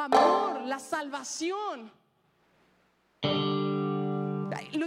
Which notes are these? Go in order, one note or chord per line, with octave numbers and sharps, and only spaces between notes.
A3 C4 D4
D3 G3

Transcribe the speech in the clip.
amor, la salvación. Lo